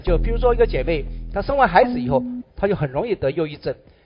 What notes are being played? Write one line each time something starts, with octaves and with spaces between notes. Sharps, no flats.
E1
B3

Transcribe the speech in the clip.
就比如说一个姐妹，她生完孩子以后，她就很容易得忧郁症。